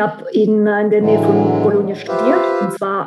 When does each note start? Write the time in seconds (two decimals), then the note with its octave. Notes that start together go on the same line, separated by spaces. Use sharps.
0.99 A2 D3 E3 F#3 G#3
2.08 F4 G4 B4 C5 E5 F5